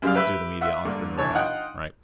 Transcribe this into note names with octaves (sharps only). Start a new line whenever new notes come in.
F#2 G3 F5
G4 B4 E5
F4 E5 F#5
G2 D3 A#3
A#1 E3 C#5 A5
D#4 F4 F#5 G5